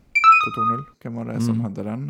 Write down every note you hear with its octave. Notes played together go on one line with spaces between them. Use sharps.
D7
E6
D#7
D#6